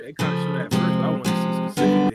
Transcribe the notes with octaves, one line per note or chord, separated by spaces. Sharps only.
C#3 F3 A3
C3 F3 G#3
C3 F3 G#3
F#2 D3 G3 B3